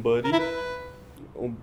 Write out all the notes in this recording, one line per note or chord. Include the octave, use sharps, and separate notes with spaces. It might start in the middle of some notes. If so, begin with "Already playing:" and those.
A#4
E4
B4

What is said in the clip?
buddy. O